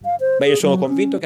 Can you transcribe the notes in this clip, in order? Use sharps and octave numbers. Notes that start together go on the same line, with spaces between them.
F5
C5
G#4
F#3
C#4